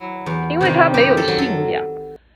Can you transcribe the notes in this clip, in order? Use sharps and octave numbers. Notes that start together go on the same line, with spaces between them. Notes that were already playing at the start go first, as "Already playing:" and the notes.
Already playing: F#3 E4
E2
C3 D#3 G3
F#2 G4
A4
F#3
A4